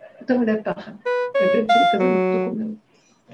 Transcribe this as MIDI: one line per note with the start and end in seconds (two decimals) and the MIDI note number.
1.06 1.26 71
1.35 1.58 73
1.70 1.94 77
2.00 2.50 54